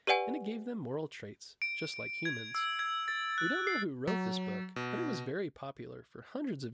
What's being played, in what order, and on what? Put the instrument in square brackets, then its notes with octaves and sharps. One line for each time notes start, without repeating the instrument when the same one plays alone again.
[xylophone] G4 B4 D5 F#5 G#5
[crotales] D7
G#6
E6
G#6
A6
F#6
C7
[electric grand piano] F#3
B2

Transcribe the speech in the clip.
and it gave them moral traits, just like humans. We don't know who wrote this book, but it was very popular for hundreds of